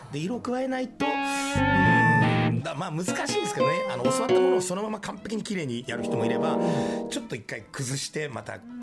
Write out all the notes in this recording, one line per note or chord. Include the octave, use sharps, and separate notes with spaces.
C#4
G1 C4 A5
A#2 E3 A3
D#4 G4
C#4
G#4
C5
C4
F#3
D#3 E3 G3 G#3 A#3